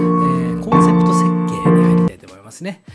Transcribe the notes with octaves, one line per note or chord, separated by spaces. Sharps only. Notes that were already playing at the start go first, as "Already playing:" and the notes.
Already playing: D3 F3 A#3 C#6
D3 F3 A#3 A5 C#6
D3 F3 A#3